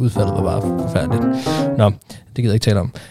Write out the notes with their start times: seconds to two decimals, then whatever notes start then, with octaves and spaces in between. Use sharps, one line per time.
0.16 G2 G3
0.40 G2 G3
0.63 F2 F3
0.79 E3
1.00 B3
1.10 A#2 A#3
1.22 C3 C4
1.46 D#3 D#4
1.58 C#3 C#4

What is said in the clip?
Udfaldet var bare forfærdeligt. Nå, det gider jeg ikke tale om.